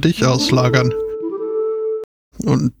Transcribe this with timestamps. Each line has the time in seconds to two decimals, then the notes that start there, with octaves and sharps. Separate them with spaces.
0.17 A3
0.27 C4
0.37 D4
0.47 E4
0.58 A4
1.22 E4
1.31 G4
1.39 A4